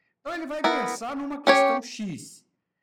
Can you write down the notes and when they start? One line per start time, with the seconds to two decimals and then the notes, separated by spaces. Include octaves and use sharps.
0.64 B3 E4 A#4
1.47 C#4 G4 C#5